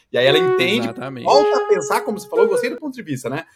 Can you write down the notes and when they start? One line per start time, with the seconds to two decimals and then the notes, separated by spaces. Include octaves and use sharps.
0.24 F#4
1.30 G#4
2.36 A#4
2.53 B4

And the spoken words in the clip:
E aí ela entende, Exatamente. volta a pensar, como você falou, gostei do ponto de vista, né?